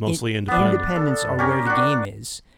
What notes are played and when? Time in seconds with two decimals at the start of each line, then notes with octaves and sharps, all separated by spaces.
0.48 B3 D4
0.96 A4
1.39 C#4 G4 A#4
1.66 D4 F#4 F#5